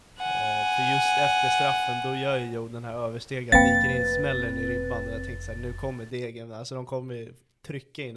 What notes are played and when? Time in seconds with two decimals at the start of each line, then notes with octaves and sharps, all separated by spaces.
0.19 F#5 G#5
3.52 F1 A#3 C4 B4 F5 G5 A6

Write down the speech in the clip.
Eh, för just efter straffen, då gör ju Joe den här överstegen, viker in smällen i ribban och jag tänkte så här, nu kommer degen, alltså de kommer trycka in